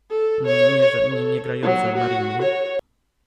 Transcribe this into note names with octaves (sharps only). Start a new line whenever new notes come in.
A4
C#5
C#5
A4
F#3
F#4
C#5